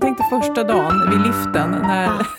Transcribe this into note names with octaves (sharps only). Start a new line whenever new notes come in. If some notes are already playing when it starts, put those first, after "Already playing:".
G4
A5
D4
F#4
E6
G2
A#1
A#5
D#6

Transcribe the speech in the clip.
Tänkte första dagen vid liften när, Ah.